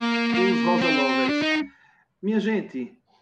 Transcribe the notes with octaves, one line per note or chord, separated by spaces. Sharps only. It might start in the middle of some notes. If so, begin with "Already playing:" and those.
Already playing: A#3
A#3
C4
D4
D#4